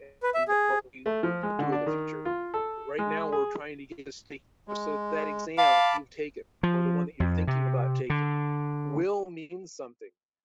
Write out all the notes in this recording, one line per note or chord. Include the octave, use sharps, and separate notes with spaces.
B4
E5
G#4
A3
F3
G#3
D3
D4
D#3
F4
A4
G#3
G#4
G#3
F5 A5 B5 D6
F3
F2
C3
D3